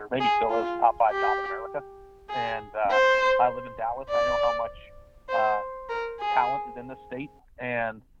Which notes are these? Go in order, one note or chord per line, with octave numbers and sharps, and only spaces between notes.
G#4
F4
G4
G#4
C5
D5
C5
A#4
G#4